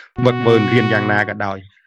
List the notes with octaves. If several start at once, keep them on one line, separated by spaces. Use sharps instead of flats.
B2 F#4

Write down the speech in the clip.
វឹកវើរៀនយ៉ាងណាក៏ដោយ